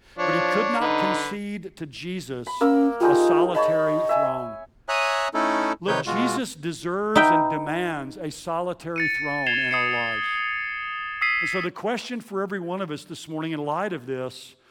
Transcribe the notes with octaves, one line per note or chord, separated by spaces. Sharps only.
F3 D4 C#5
D3 D#4 B4
B5
A#3 C#4 A#4 E6
G3 G#3 D#4 F4
C#5 D#5 A5 B5
E5 G#5
C#5 E5 G#5 A#5 D#6 F#6
A3 C#4 D#4 E4 A4
C3 D#3 D#4 B4 C#5 G6
B2 G#3 F4 F#4
D#4 B4 E5 G5
A6 C#7 D#7
G#6 C7 E7 F7 G7
D#6 C7 C#7
D#6 E6 B6 C7 D#7